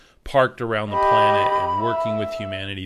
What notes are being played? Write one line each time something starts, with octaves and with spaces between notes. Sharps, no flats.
G4 D#5 B5
E5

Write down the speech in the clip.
parked around the planet and working with humanity.